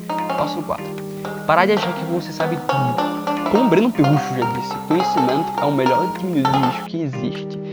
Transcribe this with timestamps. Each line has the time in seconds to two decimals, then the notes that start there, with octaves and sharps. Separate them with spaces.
0.09 D#4
0.30 C#4
0.38 D4
1.25 G#3
1.77 A3
1.83 A#3
2.40 B3
2.69 C#4
2.98 D4
3.27 D4
3.46 E4
3.55 D#4
4.04 F4
4.13 F#4
4.42 A#4
4.71 A4
4.91 A4
5.00 G#4
5.17 A4
5.29 G#4
5.58 A#4
5.86 A#4
6.45 A4
6.54 G#4
6.63 A4